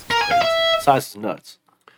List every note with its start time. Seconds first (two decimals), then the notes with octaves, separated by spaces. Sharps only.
0.11 A#4
0.21 G#5
0.31 F5
0.42 E5